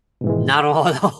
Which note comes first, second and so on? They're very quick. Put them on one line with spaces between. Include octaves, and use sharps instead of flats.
B2 G#2 E3 G#3 D#3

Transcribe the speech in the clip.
なるほど。